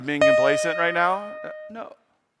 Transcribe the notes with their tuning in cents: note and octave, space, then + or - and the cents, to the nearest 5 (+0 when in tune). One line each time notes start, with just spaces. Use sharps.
D#5 -20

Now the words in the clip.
being complacent right now uh, no